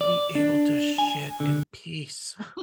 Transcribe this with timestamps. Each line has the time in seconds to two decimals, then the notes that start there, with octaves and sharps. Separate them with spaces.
0.01 D5
0.35 D4
0.98 G#5
1.40 D3